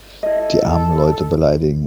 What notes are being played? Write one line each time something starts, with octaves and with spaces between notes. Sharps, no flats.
E4 A4 D#5